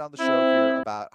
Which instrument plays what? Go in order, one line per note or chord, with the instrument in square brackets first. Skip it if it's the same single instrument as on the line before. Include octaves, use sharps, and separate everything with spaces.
[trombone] C4 [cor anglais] E4